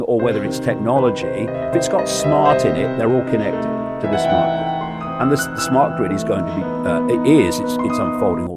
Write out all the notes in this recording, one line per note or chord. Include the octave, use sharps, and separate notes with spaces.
C3 C5
D#3
D#3
D#3 B4
C3 C5
C3 D#5
E5
D#5
D#3 C5
G3 D#5
D#5
G3 E5
C5
C3 D#5
C3
C3
D#4
A3
D#4
E3 E5
F#5
E5
G5
D#4 F#5
D#4 G5
A3 C6
D#6
C4
E6
D#4
F#6
E3 E6
E3
A3
D#4
B3
B3
D#4
B3
B3
C6
D#4 D#6
B3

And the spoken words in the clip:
or whether it's technology, if it's got smart in it, they're all connected to this smart grid. And this, the smart grid is going to be, uh, it is, it's, it's unfolding all